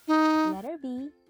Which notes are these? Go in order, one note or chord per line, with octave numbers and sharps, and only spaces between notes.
D#4